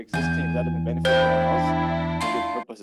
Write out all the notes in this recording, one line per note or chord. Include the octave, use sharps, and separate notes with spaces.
E2 G#5 G6
D4 E4 C5 G5
A3 F4 C6